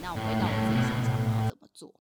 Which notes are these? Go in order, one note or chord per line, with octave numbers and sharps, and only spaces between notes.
A2
G2
A2
A2
B2
B2
A2